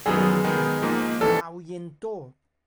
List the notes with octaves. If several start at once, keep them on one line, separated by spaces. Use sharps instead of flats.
F#2 D#3 F#3 B3 G#4
D#3 G#3 B3 D#4
G#2 F3 A#3 D#4
E3 A3 C4 A4